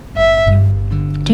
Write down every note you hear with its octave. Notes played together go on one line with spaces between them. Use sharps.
E5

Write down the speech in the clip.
Do